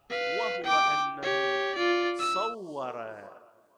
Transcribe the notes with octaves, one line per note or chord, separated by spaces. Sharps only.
B4 F5
G5 D6
G4 C#5
F4 D5
E6